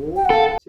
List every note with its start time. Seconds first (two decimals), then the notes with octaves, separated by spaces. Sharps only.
0.16 G5
0.25 F#5
0.30 A4 F5